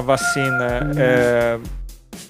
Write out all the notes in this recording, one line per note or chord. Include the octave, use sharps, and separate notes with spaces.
F5
D3
G5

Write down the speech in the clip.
vacina. É,